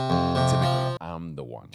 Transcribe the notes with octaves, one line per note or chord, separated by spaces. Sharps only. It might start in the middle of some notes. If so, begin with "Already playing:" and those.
Already playing: C3
F2
C3
F3